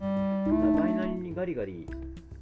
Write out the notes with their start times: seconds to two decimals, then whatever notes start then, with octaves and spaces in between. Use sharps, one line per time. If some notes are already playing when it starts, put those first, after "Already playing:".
Already playing: G3
0.46 D#4
0.52 A3 E4
0.63 D#4
0.75 D4